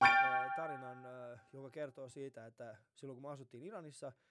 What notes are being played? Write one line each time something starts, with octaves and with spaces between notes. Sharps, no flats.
G5 C#6 F6 G6 A6 D7